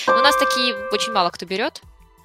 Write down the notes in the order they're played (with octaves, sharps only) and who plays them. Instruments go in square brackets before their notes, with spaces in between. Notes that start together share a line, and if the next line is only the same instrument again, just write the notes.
[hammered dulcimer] C5 D6